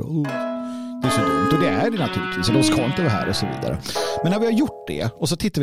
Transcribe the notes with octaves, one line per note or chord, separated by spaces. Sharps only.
G#3 B3 E5
A3 C4 C#4 G#4 A4
C5
F#3
D#4
F#3
C2
G#4 B4 D5 E5 F5 G#5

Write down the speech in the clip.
Och, oh, det är så dumt. Och det är det naturligtvis. Och de ska inte vara här och så vidare. Men när vi har gjort det och så tittar